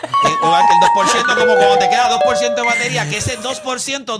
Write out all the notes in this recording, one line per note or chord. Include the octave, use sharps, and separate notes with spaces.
C#6
G#5
A#5
D6
F#6
B4
G5
F#5
F#5
D5
C7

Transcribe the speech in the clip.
eh, igual que el 2%, como cuando te queda 2% de batería, que ese 2%,